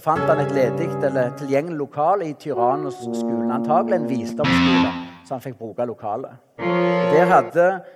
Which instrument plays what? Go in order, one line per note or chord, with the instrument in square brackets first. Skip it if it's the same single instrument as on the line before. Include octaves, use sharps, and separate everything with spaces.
[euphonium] G2 [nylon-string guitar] C#3 [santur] C#4 G#4 G#5 [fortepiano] A4
[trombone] F#4
A#2
[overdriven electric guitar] F2
[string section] F3 [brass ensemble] A4 A#4 C#5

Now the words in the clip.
fant han et ledig eller tilgjengelig lokal i Tyrannos-skolen. Antagelig en visdomsskole, så han fikk bruke lokalet. Og Der hadde